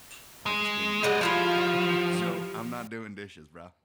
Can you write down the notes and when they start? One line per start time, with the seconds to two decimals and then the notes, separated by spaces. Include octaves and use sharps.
0.46 G#3
1.03 G3 G#3 D5 D#5 F#5
1.21 F3 E4 F4 G4